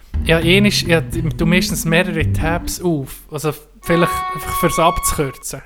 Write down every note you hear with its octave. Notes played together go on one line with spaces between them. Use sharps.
D#2
F2
C3
F2
B2
B2
G#3
B3
G#3
G2
D4
F#4
C#6